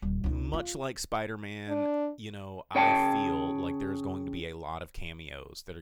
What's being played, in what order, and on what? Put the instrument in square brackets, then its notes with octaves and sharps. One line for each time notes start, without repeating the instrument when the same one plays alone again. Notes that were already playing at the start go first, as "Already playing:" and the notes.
[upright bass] D#1 G3
C#2 D#4
F4
[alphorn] D4
[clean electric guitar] C#3 C#5 G5 A5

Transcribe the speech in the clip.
much like Spider Man. You know, I feel like there's going to be a lot of cameos that are